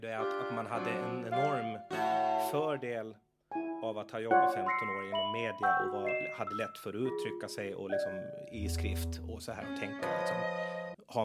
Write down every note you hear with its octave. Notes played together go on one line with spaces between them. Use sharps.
D4 F4 G4
F3 F#3 C4 D4
G3 F4 F5
A2 F#4
E4 G#5
F4 C#5 D5 F#5
C6 E6 A#6 C7 C#7
E5 B5 F#7
F#5 G5 C#6 E6 G6
F#4
D#5 C7 E7
E6
F4 G#4
C#4 D5
E2
C#4
F3 B4 C#5 D#5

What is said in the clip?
det att, att man hade en enorm fördel av att ha jobbat 15 år inom media och var, hade lätt för att uttrycka sig och liksom i skrift och så här och tänka liksom ha